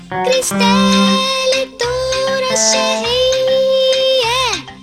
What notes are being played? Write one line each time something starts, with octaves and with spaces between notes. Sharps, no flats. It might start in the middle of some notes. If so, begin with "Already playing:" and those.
F#3
G3
A3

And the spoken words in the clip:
كريستال الذرة الشهية